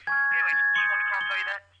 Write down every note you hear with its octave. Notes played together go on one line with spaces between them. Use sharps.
G#5 C#6 F6 G#6
A6
G#6
C6 D#6 G6 C#7
G7